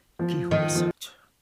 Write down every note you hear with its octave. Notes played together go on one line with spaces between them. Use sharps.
F3
D#3 F3
F3